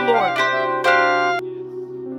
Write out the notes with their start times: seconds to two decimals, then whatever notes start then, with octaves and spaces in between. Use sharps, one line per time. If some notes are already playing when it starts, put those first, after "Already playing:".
Already playing: D4 G4 C5
0.12 F5
0.20 F#5
0.28 F5
0.36 D4 G4 C5 E5
0.52 E5
0.84 D4 G4 C5 F5